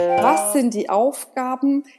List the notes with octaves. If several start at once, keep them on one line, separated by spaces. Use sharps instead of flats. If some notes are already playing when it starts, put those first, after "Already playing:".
Already playing: F3
G5
G#3
G5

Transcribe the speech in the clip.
Was sind die Aufgaben,